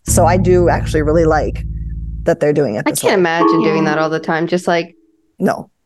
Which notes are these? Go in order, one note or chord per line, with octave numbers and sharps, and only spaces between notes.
A1 D2
D#4 E4 G#4 A4 C6 C#6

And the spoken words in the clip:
So I do actually really like that they're doing it. I can't way. imagine doing that all the time. Just like No,